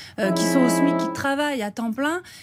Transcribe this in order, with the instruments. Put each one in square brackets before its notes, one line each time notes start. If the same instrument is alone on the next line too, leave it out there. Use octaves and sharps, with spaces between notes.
[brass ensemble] F3 G#3 C4 C#4 D#4 E4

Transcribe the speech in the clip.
euh, qui sont au SMIC, qui travaillent à temps plein